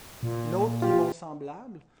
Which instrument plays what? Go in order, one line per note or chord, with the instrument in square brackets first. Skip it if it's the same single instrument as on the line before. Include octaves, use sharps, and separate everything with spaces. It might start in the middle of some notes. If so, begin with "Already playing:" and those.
[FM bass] A#2
[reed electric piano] F4 G4